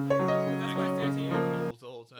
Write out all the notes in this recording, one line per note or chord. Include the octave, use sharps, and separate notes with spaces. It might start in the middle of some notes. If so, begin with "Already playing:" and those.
Already playing: C#3
C#5
F#3 C#4
D#5
C#3
F#3 C#4
C#3
F3 A#3